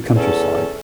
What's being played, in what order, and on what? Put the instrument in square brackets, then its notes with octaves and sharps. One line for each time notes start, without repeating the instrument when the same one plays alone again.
[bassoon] E2 [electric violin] C#4 A4